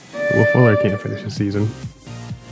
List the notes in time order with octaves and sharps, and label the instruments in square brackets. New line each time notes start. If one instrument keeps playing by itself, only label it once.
[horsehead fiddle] D5